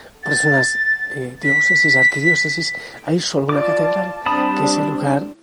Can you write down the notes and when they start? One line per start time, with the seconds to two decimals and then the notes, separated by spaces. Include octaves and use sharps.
0.23 A6
1.43 B6
3.49 F4 D5 A5 D6
4.26 G3 C4 D4 A5 B5 D#6